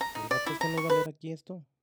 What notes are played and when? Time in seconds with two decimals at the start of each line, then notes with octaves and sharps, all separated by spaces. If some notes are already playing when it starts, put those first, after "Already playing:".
0.01 A#5
0.15 D#4
0.31 D5
0.46 E4
0.61 A#5
0.77 C#6
0.90 B4